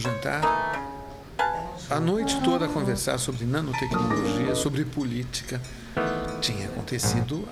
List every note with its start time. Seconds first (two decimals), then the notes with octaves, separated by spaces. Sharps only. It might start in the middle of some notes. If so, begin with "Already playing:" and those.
0.05 C5 C#5
0.42 E3 A3 A#3 D#4
0.73 C#3
1.39 B4 F5 G#5 A5
1.87 B2
2.18 C#4
2.40 C4
2.59 D4
2.78 G3
3.73 A5 A#5 A6 B6 D7 D#7
3.90 D2 A#2 F3 F#3 A5 D#6
4.10 G#1 E2 G#3 D4 D6 A#6
4.22 F#3 A#3 C#4 D4
4.45 F2 D3 B4 D#5
5.97 D#3 E3 A3 B3
7.03 A#1 G#2